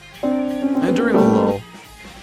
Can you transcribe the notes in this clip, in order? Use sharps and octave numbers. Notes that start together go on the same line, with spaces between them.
C4 D4
C#4
C4
B3
A#3
G3 A3